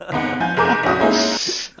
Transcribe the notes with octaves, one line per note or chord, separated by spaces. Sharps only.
D#2 G#2 B3 D#4 F#5
F3 G#5 G6
F1 G#4 A#4 D6 G6
A#1 C#4 F#4 D#6
G#3 A#3 C#4 D#4 E4 G#4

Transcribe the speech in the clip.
that was?